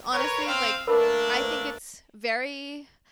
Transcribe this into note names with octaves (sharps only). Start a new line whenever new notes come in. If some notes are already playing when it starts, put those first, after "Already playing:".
A#4 B4 C#5
C4 F5
A3 A#3 D4 A#4 B4 B5
B4 C5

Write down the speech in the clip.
Honestly, like I think it's very